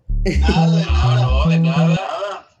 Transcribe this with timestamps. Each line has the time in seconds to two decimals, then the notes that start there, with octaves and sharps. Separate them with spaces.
0.08 D1
0.35 C#2
0.56 E3
0.89 D2
1.03 B2
1.29 C2
1.45 E3
1.76 E3